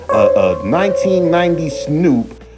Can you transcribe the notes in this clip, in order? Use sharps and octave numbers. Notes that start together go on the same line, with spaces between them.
C5 C#5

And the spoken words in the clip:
a, a 1990 Snoop,